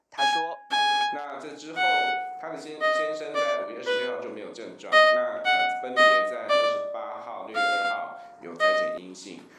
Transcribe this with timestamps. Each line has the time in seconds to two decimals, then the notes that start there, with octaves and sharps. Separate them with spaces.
0.19 G#5
0.71 G#5
1.77 F#5
2.81 D#5
3.34 D5
3.87 B4
4.92 D#5
5.45 F#5
5.97 D#5
6.49 D5
7.55 F5
8.60 D#5